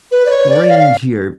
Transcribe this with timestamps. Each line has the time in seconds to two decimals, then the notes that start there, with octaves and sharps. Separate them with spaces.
0.12 B4
0.26 D5
0.30 C#5
0.50 D5
0.69 F5
0.79 F5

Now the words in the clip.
strange here.